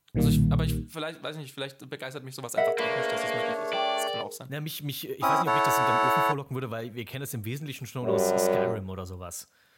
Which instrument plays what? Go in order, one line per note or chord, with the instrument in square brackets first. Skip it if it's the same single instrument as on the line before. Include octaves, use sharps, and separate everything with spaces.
[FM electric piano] B1 A#2 D#3 G3 A#3
[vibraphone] G#4 A#4 [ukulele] D#5 E5 F#5 [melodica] B5
[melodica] A3 D4 C#5 [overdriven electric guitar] A#3 [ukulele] B4
[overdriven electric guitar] D5 [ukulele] G5 A5
[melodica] C4 C#4 E4 D#6
E4 A4 C#5 F#5
[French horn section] F#2 G3